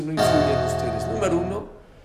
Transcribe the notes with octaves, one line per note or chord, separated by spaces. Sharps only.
E2 G#2 B2 A4 F5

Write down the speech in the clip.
no influya en ustedes. Número uno,